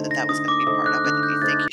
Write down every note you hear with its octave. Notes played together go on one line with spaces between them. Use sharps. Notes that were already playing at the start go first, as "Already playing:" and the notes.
Already playing: D3 A3 D#4 A4 C5
A#6
D3 D#6
D6
A3 D#4 A4 C5 D#6
F#6
D3 F#6
G6
A3 D#4 A4 C5 A6